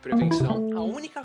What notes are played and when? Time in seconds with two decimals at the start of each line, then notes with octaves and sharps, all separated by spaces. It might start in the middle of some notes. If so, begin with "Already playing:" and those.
0.12 A#3
0.22 E3
0.31 E4
0.40 C3
0.50 A3